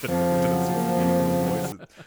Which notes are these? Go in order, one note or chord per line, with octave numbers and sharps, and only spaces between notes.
F2 F3
C#3
F#3
A#3
F2
C#3
F#3